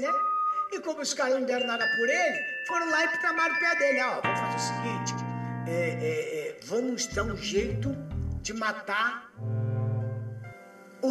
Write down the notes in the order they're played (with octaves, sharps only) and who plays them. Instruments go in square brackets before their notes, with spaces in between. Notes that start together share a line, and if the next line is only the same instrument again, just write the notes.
[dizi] D#6
[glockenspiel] F7
A6
E7
B5
A6
D7
A6
C7
C#7
[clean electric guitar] B1 A#3 D4 G4
[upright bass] E1
G#3
C2
A2
D#3
D#1
[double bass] A2 C3